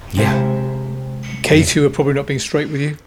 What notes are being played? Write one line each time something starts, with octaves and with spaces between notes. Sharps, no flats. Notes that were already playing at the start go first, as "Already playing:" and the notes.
C3 G#3 C5 E5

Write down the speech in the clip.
Yeah. K two are probably not being straight with you.